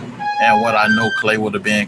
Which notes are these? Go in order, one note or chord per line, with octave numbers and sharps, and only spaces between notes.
G#5
G6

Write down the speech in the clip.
and what I know Klay would have been.